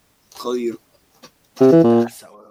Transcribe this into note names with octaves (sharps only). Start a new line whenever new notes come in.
C3
E3
A#2